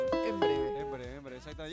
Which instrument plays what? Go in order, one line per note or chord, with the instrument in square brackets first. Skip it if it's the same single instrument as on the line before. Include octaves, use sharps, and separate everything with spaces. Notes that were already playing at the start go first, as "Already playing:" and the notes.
Already playing: [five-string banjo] C5
E4
G#4